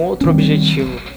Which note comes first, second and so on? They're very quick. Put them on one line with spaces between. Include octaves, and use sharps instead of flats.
C#4 D#3 C4 G3